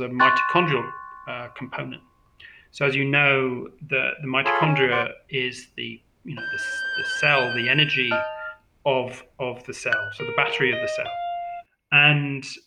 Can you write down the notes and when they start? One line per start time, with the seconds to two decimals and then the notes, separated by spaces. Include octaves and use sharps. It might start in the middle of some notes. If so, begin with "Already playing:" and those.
0.19 G5 C6 C#6 F#6 A6
4.45 F4 G#4 A4 C#5 B5 C6
4.66 C#4
4.91 C5 D5 F#5
6.40 G6
8.11 D#5 A5 F6
9.93 F#6
10.20 A#4
10.73 D#5
11.06 F5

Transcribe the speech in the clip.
a mitochondrial uh, component. So, as you know, the, the mitochondria is the you know the, the cell, the energy of of the cell, so the battery of the cell, and